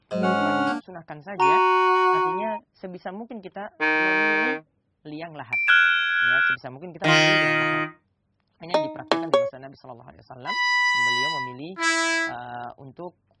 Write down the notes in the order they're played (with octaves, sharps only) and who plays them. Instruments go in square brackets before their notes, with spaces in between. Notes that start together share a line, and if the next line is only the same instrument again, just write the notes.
[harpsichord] G#2 [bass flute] F#3
[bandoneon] C#4 F#5 F6
[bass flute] D4
[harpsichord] A#3
[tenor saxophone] F#4 [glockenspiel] A#5 D#7
[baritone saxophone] D#3
[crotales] D7
F6 F#6 G#6 E7
[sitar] D#3 F4
[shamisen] D#4
E3
C#5
[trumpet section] B5
E4